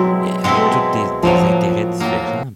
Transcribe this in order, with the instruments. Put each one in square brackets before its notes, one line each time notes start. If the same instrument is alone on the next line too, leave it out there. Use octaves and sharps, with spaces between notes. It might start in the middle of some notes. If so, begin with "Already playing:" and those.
Already playing: [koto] B2 G#3 C4 E4 [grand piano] F#3
[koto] B2 G#3 C4 E4
[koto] A2 F#3 A#3 [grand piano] F3
[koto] A2 F#3 A#3